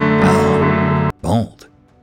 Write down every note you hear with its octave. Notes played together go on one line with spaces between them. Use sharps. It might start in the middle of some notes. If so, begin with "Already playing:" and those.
Already playing: F#2 D3 A3
F#2
D3 A3